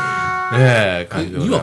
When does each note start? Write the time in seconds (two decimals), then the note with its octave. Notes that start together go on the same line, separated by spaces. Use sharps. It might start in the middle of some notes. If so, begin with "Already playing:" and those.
Already playing: F#4 F#5 F6
0.52 G#4 G#5
0.75 F5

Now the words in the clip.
ええ感じでござい2ます。